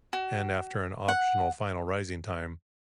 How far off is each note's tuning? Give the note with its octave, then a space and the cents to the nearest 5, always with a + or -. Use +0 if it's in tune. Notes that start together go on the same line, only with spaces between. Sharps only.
F#4 +30
F#5 -5